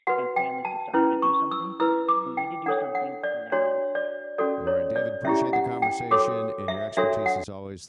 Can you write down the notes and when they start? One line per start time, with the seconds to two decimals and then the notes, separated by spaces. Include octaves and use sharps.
0.07 F#4 B4 F#5
0.36 G5
0.65 A5
0.94 C#4 E4 B4
1.22 C#6
1.51 E6
1.80 E4 B4 E6
2.08 D6
2.37 G5
2.66 D4 A4 C#5 F#5
2.95 F#5
3.23 D5
3.52 D4 F#4 C#5
3.95 D5
4.38 C#4 F#4 A4 D5
4.67 C#5
4.96 D5
5.25 C#4 E4 G4 E5
5.53 F#5
5.82 G5
6.11 F#4 A4 C#5 D6
6.68 E5
6.97 D4 F#4 A4 C#5 E5
7.26 F#5